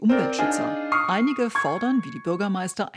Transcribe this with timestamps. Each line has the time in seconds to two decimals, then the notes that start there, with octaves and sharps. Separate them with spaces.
0.09 C4 A#4 D5
0.39 D4 D#4 F4 G#4
0.92 C#6 D#6 F6 C7
1.55 C#6 G#6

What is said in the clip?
Umweltschützer. Einige fordern, wie die Bürgermeister,